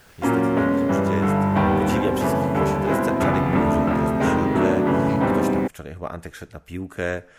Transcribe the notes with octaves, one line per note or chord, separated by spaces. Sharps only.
A#2 F#3 A#3 C#4 F4
B2 G#3 C#4
G2 E3 G3
G1 G2 D3
D#2 D#3 G3 B3
B2 G3 C4
F#2 C#3 E3 A3
D#2 D3 G3
B2 G#3 C4 E4 G#4
F#1 E2 C#3 F3
D2 C3 F3 A3 D4
D2 C3 F3
F2 C3 D#3 G#3
B2 F#3 A3 D4
F#2 C#3 E3 A3
E2 B2 G3 C4 D#4